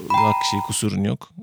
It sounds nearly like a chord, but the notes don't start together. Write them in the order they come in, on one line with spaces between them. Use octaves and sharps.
B5 G5 A#5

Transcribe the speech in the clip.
e, hak şey kusurun yok.